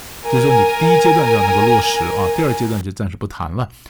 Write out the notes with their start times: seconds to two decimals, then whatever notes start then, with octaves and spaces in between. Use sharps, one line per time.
0.26 A#4 G#5